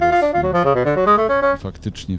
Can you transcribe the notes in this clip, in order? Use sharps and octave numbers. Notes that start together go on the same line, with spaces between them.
F4
F4
D4
F4
F#3
F3
C#3
B2
D3
F#3
G#3
A3
C#4
C#4